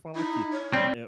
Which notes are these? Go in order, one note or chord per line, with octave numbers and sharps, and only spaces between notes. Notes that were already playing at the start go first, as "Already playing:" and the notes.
D#4 E4
C#5
G3 C4